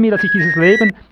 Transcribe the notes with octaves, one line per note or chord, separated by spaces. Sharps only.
G#6
A#6
B6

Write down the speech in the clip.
mir, dass ich dieses Leben